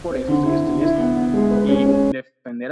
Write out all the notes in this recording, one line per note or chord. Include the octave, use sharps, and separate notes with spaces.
C4
D3
E4
D3
E4
B3
B3
G#3
B4
C#4
C#4